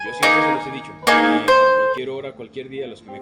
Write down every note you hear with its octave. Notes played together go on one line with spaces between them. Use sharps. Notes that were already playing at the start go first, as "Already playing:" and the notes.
Already playing: G#5
A#3 D#4 G#4
A#3 D#4 G#4
C5